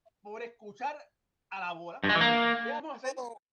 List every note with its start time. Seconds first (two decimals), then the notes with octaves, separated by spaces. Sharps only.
2.04 G2
2.09 G#3
2.15 E3
2.21 A#3